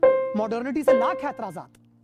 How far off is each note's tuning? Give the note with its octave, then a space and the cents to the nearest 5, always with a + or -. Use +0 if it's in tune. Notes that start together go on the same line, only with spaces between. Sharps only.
C5 +10
C5 +10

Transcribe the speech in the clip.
ماڈرنٹی سے لاکھ اعتراضات۔